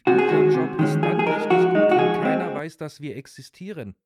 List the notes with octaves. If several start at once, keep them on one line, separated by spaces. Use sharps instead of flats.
C3 F#4
G#4
D#3 G#3 C#4 F#4
C3
D#3 G#3 C#4
F3 G#4
G#4
G#3 D#4 A#4
F3 F#4
G#3 D#4
F#4
F3 G#4
G#3 C4